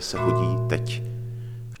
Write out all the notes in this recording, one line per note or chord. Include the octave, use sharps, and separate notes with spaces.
A#2 G#3 F#4 E5 B5 C6